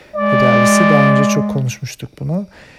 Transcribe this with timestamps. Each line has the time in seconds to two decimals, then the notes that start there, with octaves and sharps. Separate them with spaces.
0.15 G#3 D5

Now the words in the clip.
tedavisi. Daha önce çok konuşmuştuk bunu.